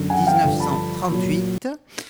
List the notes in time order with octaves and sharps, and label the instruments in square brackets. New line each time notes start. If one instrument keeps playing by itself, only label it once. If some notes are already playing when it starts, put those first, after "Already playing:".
Already playing: [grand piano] F#2 D3 F#3
F#5 G#5
F5 G5
G2 D3 F3
A5 B5
A#2 F#3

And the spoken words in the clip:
1938,